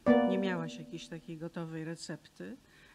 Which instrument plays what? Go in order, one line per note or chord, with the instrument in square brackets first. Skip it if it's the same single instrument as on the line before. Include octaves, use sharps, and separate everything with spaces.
[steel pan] A#3 B3 D5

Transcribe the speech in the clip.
nie miałaś jakiejś takiej gotowej recepty,